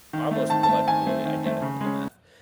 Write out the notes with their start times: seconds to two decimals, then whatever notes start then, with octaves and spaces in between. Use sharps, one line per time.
0.13 D#3
0.31 A3 C4
0.50 D#3 A5
0.63 A5
0.69 A3 C4
0.87 D#3 G#5
1.06 A3 C4
1.25 D#3
1.44 A3 C4
1.62 C#3
1.81 G#3 C#4